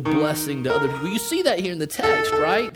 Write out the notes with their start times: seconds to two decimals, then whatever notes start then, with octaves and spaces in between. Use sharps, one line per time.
0.05 D#3
0.70 A#4
2.03 A4
2.32 A4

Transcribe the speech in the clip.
blessing to other people. You see that here in the text, right?